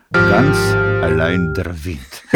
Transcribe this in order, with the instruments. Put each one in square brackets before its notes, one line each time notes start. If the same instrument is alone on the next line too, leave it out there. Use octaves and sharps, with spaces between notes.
[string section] G#1 [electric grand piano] F3 [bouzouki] G4 [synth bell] F6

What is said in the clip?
ganz allein der Wind.